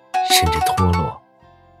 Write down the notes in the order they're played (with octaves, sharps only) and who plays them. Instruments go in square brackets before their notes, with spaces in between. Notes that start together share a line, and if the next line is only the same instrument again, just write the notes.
[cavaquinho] F#4 G#5
F#4
C#6
A4
C#6
F#4
A4 D6
A4 C#6